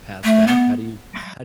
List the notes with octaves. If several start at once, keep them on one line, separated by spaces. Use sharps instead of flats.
A3
B3